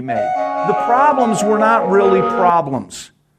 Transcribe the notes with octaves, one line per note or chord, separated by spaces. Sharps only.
F5
D#5 F#5
C#4 D#5
F#5
D#5
G#4 C#5
C#4 D#5
F5 F#5
F5
C#4 D#5
A#3 C#5
A#3 B4
G#4 A#4
B4
A#3 A#4